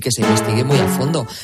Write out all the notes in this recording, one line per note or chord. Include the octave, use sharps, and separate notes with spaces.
A2 G#3 A4
C#3 F#3